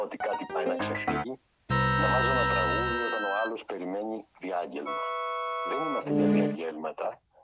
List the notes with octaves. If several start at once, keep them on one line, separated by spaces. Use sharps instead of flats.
F#5
A#5
G4
C4
G#1
B6
D2
C2 B3 C5 A#5 E6 G6
B4 E5 C#6
D3 G#3 D4